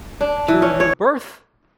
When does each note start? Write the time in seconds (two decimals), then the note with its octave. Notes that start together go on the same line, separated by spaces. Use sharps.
0.21 D4
0.48 E3
0.62 C#4
0.80 C#5